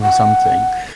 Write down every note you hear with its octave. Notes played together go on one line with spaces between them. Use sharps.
F#5